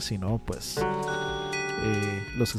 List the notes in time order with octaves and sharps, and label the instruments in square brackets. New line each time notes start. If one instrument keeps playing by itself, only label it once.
[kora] D3 F#3 [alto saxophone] G3
[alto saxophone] G4 [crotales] F#6
[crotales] B6 D#7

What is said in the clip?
si no pues eh, los que